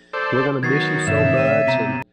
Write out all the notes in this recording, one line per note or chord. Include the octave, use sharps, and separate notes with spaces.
A4 C5 D5
D#3 F#3 B3 F#4 G#6 A6 C7
G2 B2 E3 C#5 E5 E7
A2 C3 G5 D#7
C3 B3 A#5 B6 D#7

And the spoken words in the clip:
we're going to miss you so much. And